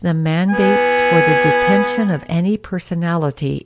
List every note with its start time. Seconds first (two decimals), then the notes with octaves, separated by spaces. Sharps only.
0.50 B3 G#5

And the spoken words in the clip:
the mandates for the detention of any personality